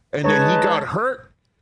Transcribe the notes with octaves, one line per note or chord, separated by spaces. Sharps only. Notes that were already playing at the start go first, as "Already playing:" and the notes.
G#3 D#4 B4 C#5 A5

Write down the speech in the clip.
And then he got hurt,